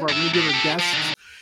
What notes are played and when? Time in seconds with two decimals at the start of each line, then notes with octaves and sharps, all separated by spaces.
0.09 F#2 E5
0.34 A2
0.49 G4 A4
0.79 F3
0.93 D3 D#3